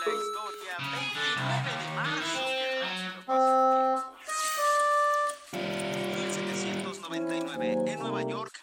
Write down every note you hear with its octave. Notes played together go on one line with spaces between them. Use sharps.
G#4
C#3
G#4
D3
C2
D#2
D#3
E3
C4
F#3
C4
D#5
D5
G3 F4
E3 C4 C#4 E4
D#2 A#2 F#3 G#3 C5 G#5
C3 G3 A3 A#3 D#4 G4